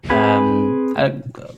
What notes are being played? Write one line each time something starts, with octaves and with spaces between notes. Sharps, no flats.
C4 G#4 B4 G#5 B5